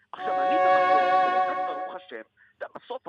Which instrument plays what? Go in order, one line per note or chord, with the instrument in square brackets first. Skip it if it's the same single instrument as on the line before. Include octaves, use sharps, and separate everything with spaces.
[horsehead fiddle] F#4 C#5